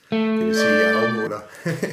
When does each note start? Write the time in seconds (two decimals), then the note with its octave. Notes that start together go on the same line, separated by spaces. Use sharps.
0.12 A3
0.53 D5 G6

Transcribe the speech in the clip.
Det vil sige, at jeg afmåler,